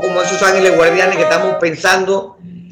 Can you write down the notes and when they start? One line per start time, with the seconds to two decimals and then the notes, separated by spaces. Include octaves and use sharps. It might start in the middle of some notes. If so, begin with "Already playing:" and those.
Already playing: D#5
0.20 G5
0.53 F5
0.85 G4
1.17 D#4 D#5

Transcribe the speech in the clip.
como esos ángeles guardianes que estamos pensando